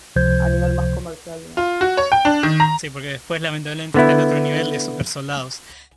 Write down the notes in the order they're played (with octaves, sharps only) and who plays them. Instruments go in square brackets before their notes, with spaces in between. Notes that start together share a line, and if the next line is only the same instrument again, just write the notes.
[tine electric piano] C#2 C3 F3 C5 G6 G#6
[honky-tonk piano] F4
F#4
C#5
G5
D4
D#3
A#5
[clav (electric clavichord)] D3 B3 E4